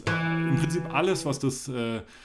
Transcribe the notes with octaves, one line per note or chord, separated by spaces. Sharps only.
E3